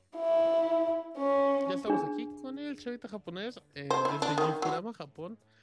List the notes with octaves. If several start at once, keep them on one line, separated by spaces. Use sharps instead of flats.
E4
C#4
D4 G#4
C5
E4
D4
D#3
F#3